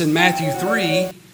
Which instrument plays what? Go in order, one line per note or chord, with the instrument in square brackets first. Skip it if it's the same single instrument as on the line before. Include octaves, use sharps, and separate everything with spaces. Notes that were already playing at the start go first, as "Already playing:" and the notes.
[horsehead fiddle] E4 [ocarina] G5
[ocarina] C#5
[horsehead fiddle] F#4
[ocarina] D5
C#5